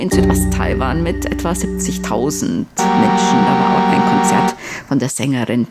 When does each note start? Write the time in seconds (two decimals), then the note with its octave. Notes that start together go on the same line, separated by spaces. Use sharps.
0.11 B1 F2 F#3 D4 G4 A#6
2.79 F#3 G3 A#3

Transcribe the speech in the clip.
in Südost-Taiwan mit etwa 70.000 Menschen. Da war auch ein Konzert von der Sängerin